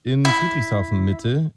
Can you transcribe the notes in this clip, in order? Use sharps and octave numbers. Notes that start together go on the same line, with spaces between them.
E4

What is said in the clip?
in Friedrichshafen Mitte